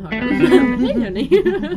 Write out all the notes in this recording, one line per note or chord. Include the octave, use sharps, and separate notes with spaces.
A3
B3
G3
D#3
B3